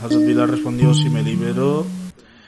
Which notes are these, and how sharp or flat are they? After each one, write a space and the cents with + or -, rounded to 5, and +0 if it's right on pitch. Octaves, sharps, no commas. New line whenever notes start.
D#4 -40
D3 +40
F#3 -15